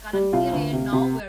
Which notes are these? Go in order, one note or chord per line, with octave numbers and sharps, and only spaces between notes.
G3
C2 F4
D2
C3
C3